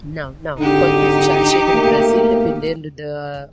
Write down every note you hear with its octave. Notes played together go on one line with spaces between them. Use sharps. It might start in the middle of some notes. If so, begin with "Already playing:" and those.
G#1 D3 D#4 G4
B2 A3 A#3